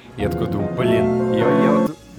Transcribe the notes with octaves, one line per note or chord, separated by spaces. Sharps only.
E2 C#3 F3 F5
D#5
B2 F#3 A3 E5
F5
C5
D3 F3 A3 C#4 B4
C5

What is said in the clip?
И я такой думаю, блин, я, я вот